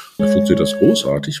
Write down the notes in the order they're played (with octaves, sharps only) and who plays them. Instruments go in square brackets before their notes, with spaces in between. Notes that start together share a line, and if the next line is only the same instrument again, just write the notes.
[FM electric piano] G#3 [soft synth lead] C#5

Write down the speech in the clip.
da funktioniert das großartig.